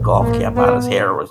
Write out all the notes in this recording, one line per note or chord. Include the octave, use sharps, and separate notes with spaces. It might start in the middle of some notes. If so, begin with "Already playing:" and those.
Already playing: A#1 G#2
A#3
B3